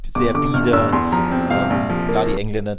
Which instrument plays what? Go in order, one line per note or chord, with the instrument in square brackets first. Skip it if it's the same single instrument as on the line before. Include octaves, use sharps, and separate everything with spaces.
[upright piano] G1 D6
D3 D6
G1 F6
G2 E6
E2 C6
F3 A#5
C4
C3 F5
A#1
F3
A#3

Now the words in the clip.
sehr bieder. Ähm, klar, die Engländer